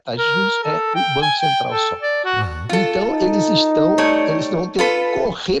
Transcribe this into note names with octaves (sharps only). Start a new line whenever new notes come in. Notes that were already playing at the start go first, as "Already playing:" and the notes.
A#4
A4
G5
G#5
G5
A4
D5
F#4
F4 A4
D#4
G3 A3 C#5
F4 A4 B4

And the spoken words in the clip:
taxa de juros, é o Banco Central só. Aham. Então, eles estão, eles vão ter que correr